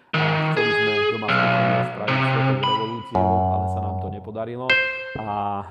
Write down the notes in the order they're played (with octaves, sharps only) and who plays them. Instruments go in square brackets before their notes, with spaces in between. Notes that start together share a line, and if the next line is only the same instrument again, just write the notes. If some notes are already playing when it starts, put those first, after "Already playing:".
[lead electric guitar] D#3
G#4
B1
C3
B5
[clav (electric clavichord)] F#2
C5